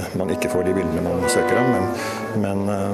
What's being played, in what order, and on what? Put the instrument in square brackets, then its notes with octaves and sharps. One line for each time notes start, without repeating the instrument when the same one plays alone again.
[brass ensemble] G#3 B3
[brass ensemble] B3 F4 D5 [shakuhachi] B4
[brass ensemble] D4 G4 A4 [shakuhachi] C#5